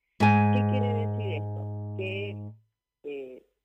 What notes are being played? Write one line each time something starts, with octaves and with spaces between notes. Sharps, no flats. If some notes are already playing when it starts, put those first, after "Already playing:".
G#2 G#5